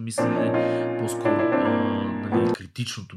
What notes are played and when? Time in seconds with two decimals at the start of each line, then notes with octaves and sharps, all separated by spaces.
0.18 A#2 F3 C4 D4
0.36 C#4 D#4
0.54 D#4 F4
1.25 D4 E4
1.39 D4 E4
1.52 C4 D4
1.65 A#3 C4
2.32 A#2 F3 A3 B3